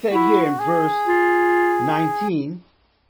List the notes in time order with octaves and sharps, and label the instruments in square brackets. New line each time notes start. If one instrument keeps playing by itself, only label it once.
[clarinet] E4 [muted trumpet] F#4
[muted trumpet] G#4
[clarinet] F4